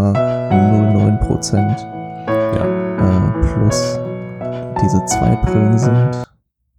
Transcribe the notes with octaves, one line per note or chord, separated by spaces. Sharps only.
B2 E5
F#3 F#5
A2
E3
A2 F#5
E3
A2 C#5
F#3
A2
E3
B2 C#5
F#3
B2 E5
F#3 A5
A2 F#5
F#3
B2